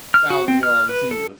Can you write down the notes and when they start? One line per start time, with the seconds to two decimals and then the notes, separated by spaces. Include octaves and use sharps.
0.14 F6
0.30 F#4
0.48 C4
0.63 F6
0.89 B4
1.11 A4